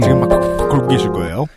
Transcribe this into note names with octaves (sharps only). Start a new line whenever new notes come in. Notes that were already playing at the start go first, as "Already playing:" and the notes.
G#2 F3 C5 D5
C5 D5
G#4 A#4
G#2 F3 F#4 G#4